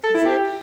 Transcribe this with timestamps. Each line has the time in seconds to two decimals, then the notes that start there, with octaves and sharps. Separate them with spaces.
0.03 A4
0.14 E4
0.25 G4